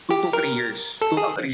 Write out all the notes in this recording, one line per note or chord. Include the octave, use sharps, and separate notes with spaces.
G4
A#4
A4
G#4